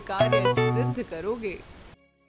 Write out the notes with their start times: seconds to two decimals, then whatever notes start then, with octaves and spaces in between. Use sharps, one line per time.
0.20 B2 E5
0.33 C#5
0.45 B4
0.57 B2 A4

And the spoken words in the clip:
कार्य सिद्ध करोगे।